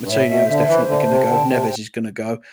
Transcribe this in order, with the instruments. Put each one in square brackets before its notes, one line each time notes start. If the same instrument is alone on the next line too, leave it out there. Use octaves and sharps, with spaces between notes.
[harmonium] G2
[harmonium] A2 [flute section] E5
[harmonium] B2
[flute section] C5
[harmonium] D3
[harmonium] E3 [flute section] C5
[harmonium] D3
[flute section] A5
[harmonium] C3
[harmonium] D3 [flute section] G5
[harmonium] C3
[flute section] C5